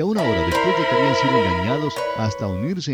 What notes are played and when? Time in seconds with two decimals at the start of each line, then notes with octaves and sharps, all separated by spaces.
0.18 E4 A#4 E5 B5
0.52 C5 A#5
1.96 B4 C#5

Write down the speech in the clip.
aún ahora, después de que habían sido engañados hasta unirse